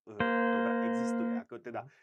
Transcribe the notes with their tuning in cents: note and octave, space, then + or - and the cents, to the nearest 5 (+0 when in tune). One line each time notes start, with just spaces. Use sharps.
A#3 +0 C5 -20